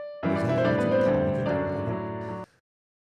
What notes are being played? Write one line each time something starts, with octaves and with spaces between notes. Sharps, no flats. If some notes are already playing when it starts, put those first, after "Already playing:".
Already playing: D5
F#2 E3 G3 E5
D5
E4 E5
C5
A2 G3 D4 D5
B3 B4
C4 C5
D2 D3 G3
F#2 D3 F#3 D4 D5
A2 F#3
F#3